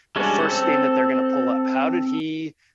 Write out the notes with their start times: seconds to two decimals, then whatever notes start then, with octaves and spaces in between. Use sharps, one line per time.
0.16 G3 G#3 C#4 D4 F#4
0.40 C4 A4